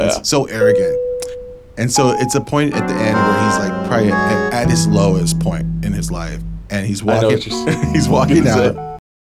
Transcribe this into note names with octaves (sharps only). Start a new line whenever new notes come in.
B4
G#5
F#3 C4 D4
G2 F#3 G#3 C4 A#4 C5
C4
F#4 G#4 C#5
G1 E3
A#3 F#4 B5
D#2 D#3 G#3
A4 F#5